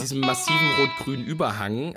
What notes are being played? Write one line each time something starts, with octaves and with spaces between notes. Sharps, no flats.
F#4
E4